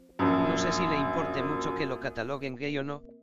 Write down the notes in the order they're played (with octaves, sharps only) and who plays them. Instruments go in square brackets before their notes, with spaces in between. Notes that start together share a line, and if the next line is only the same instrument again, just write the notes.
[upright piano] A#1 F#2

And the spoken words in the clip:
No sé si le importe mucho que lo cataloguen gay o no,